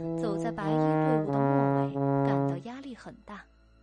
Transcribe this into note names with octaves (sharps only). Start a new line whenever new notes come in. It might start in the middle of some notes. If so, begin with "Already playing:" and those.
Already playing: E3
D#3
C#3
C#3